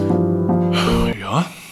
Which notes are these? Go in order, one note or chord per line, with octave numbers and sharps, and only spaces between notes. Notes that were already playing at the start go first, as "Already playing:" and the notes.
Already playing: G2 E3
F3
F3
A#3